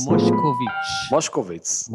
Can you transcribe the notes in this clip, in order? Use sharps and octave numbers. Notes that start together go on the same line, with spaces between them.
A2 F3 G#3 A3 B3
B5
G5 F6